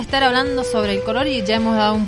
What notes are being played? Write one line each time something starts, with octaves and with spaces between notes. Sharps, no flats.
B4
C5
A#4